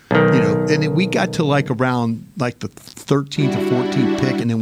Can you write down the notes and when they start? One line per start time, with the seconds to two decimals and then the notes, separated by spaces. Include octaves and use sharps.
0.11 B1 D#3
3.34 G3 D4 E4 F#4